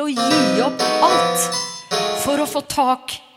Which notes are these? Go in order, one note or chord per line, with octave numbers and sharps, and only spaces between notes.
A#3 C4 F4
C3 F3 D#4 G4 B4
F#3 G#3 A3 B3 D#4 F#4
E3 F3 B3 E4 F4
A5 B5 C6
F#3 G#3 A3 F4 G#4